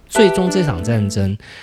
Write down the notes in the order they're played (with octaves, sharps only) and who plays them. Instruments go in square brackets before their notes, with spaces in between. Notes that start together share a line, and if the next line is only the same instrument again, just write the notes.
[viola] G4 [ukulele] B4 E5 A5
[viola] D4
A3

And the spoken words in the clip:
最终这场战争，